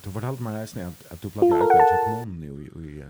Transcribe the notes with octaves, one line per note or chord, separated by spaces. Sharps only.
F4
A4
A#4
F#5
A5